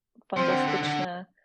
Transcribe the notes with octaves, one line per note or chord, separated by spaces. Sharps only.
F3 C4
D#3
D3
D3
D3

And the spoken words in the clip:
fantastyczne,